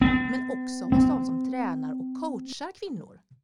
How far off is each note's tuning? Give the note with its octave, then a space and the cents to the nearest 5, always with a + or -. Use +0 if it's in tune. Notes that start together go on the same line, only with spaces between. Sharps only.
C4 -45
C4 -20